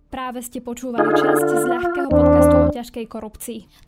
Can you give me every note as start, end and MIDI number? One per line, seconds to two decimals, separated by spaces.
0.98 1.68 50
0.98 1.38 63
0.98 1.38 65
0.98 1.38 68
1.41 2.04 65
2.11 2.70 40
2.11 2.70 60
2.11 2.70 62